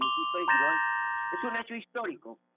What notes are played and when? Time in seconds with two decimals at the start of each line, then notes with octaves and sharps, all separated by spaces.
0.01 C6 D6 F7 G7
0.48 A#5 C6 G6 A6 A#6 E7